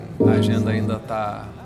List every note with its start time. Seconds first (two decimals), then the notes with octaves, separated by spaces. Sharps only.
0.20 G#2 F#3 A#3 C#4 G#4